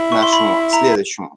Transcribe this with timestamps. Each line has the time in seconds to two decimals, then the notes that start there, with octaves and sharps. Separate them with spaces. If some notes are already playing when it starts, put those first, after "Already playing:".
Already playing: E4
0.12 C#6
0.22 C6
0.33 B5
0.73 A#5